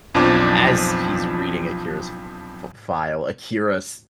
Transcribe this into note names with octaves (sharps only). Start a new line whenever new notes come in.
B1 F2 F3 D4 D6